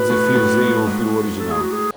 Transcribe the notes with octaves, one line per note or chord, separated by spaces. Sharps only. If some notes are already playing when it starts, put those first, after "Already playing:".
Already playing: B2 B4
A2
B2
A2
G#2
G#2
A4
G#4
F#4
G#4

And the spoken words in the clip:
desafio-vos a ir ouvir o original,